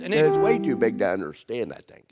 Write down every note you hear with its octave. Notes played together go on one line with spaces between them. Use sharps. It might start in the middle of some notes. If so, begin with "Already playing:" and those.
Already playing: B3
D#3
G4
E4
G3
B3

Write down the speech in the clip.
And, it's way too big to understand, I think.